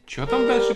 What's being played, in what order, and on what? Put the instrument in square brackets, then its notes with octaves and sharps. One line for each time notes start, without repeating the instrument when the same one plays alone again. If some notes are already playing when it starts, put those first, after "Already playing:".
[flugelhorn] G3 [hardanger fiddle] A#4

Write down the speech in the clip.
что там дальше